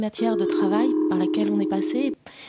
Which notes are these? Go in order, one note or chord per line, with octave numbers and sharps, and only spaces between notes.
F4 G#4
D#4 G4
D#4